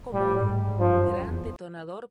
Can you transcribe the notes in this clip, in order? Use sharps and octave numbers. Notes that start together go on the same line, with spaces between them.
A2 G3
G2
G#2
G#2
G2 F3
F#2
F2
E2